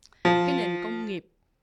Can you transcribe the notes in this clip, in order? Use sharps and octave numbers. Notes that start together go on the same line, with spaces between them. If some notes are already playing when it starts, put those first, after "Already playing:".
F3